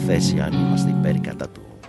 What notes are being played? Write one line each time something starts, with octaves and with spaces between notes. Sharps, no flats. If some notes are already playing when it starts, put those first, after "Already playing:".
Already playing: D2 C#3 F#3 C#4 F#4
D2 C#3 F#3 C#4 F#4